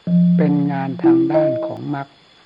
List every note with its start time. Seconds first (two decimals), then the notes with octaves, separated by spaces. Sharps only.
0.07 F3
1.04 E4
1.34 D#5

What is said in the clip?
เป็นงานทางด้านของมรรค